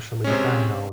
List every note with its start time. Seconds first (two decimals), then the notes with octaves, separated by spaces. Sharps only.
0.24 C#4
0.27 G#3
0.30 C3
0.32 C4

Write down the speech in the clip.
chama de carnal,